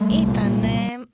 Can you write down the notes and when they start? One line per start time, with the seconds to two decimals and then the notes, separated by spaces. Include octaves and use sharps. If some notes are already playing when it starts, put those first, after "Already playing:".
Already playing: G3 A3
0.11 C2
0.28 A#2
0.45 A#2
0.62 C2